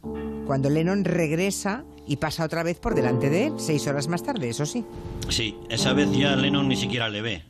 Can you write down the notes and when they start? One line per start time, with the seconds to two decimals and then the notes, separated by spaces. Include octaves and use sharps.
0.03 D2 D3 A3
2.90 A#2 A3 C4 F4 A4
5.77 E1 D2 D3 G3 D4